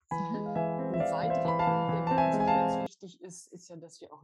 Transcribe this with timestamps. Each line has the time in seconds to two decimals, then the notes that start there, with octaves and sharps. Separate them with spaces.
0.11 E3 G#5 B5
0.34 G#3
0.46 F5
0.55 E3 E5 G#5
0.79 C4
0.94 E5
1.00 C4 D5 F5
1.21 E3 F5
1.30 C5 E5
1.45 E3 B5
1.59 F5 A5
1.67 E3
1.89 E3
2.07 C4 A5
2.18 E5 G#5
2.33 G#3
2.40 G#5
2.47 F5 A5
2.55 C4